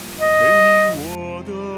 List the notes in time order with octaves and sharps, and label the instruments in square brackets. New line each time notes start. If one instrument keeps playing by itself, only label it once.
[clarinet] D#5